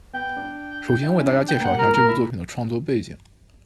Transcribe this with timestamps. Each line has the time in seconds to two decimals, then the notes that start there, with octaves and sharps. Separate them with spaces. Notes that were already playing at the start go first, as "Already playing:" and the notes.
0.13 B3 G5
0.37 D4
1.03 E4
1.19 C#4
1.26 D4
1.49 B3 G5
1.60 A#3 F#5
1.71 G3
1.79 A#2 A#4
1.94 A#2 A#4
2.09 E4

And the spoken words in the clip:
首先为大家介绍一下这部作品的创作背景，